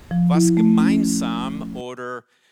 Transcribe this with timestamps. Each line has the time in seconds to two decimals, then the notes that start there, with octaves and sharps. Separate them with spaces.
0.11 F3
0.35 E4
0.57 A3
0.80 C#4